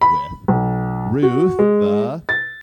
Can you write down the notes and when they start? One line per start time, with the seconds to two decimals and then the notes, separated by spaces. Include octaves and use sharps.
0.01 B5
0.48 B1
1.23 F#4
1.59 G#3
2.29 A6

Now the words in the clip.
with Ruth, the